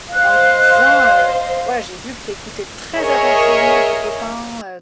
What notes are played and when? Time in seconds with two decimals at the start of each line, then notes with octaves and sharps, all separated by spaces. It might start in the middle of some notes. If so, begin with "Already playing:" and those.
0.13 C5 D#5 F5 F#6
2.96 G#4 A#4 C#5 D#5 E5